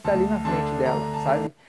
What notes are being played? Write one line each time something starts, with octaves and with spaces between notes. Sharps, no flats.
D2 A5
D3 A3 D4 A5
D2 A#5
A5
D3 A3 D4